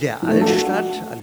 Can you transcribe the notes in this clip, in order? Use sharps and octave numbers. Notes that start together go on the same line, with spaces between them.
F3
A3
D4
A4
F#4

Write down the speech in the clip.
der Altstadt, an